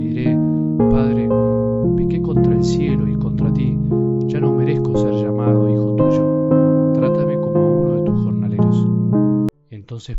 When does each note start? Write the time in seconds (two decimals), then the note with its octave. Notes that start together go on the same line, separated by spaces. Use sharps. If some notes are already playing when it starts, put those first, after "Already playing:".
Already playing: D#3 A#3 D#4
0.26 D#3 A#3 D#4
0.78 C2 A#2 A#3 G#4 C5
1.30 C2 A#2 A#3 G#4 C5
1.82 C2 C3 F3 G#3 F4
2.34 C2 C3 F3 G#3 F4
2.86 C2 C3 D#3 G#3
3.38 C2 C3 D#3 G#3
3.90 C3 G#3 F4 G#4
4.42 C3 G#3 F4 G#4
4.94 A#2 G#3 D#4 G#4 C5
5.47 A#2 G#3 D#4 G#4 C5
5.99 D#3 C4 D#4 C5
6.51 D#3 C4 D#4 C5
7.03 D#3 G#3 F4 C5
7.55 D#3 G#3 F4 C5
8.07 A#2 F3 G#3
8.59 A#2 F3 G#3
9.11 C3 G#3 D#4